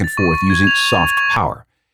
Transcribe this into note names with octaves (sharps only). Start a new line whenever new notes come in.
A6
C#6
G#6
F7
F7
C#6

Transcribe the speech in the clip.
and forth using soft power.